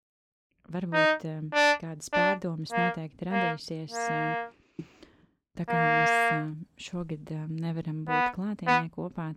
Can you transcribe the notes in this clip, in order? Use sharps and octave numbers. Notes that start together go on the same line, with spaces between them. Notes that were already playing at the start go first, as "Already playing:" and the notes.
D#4
D4
D4
A#3
A#3
A#3
A#3
B3
B3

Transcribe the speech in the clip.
varbūt um, kādas pārdomas noteikti radīsies. Um, Tā kā mēs šogad nevaram būt klātienē kopā,